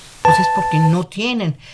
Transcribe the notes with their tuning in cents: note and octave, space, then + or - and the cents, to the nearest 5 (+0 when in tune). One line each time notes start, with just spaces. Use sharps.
B4 +20 A5 +0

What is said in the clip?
pues es porque no tienen